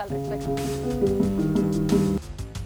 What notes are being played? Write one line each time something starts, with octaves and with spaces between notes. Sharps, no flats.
C#3
C#3
C#3
C#3
B3
G3
G2
D#3
G2
D#3
G2